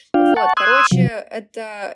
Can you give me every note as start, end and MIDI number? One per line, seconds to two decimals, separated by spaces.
0.14 0.34 62
0.14 0.34 65
0.14 0.34 77
0.14 0.34 79
0.36 0.53 78
0.36 0.53 81
0.36 0.53 85
0.57 0.87 84
0.57 0.87 87
0.57 0.87 88
0.57 0.87 90
0.57 0.87 92
0.91 1.08 48
0.91 1.08 53
0.91 1.08 54